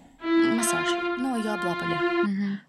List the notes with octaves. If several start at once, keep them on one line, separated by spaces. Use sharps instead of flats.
E4
F4
F4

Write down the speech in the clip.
Массаж. Но ее облапали. Мгм.